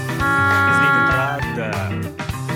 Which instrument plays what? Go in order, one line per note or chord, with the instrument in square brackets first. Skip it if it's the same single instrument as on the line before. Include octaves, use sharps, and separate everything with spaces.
[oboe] C#4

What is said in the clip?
Из Ленинграда.